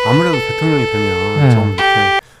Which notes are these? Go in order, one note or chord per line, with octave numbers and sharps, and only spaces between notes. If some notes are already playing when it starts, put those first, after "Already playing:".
Already playing: B4
A4
G4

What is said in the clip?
아무래도 대통령이 되면 예. 좀 이렇게